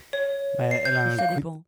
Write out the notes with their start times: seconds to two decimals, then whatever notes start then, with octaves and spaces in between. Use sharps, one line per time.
0.13 C#5
0.71 C7
0.85 G6
1.19 F5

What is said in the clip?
Bah, elle a un Ça dépend?